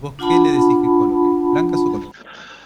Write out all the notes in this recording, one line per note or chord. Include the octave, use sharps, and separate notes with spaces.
D4 F4 F#5 A5 B5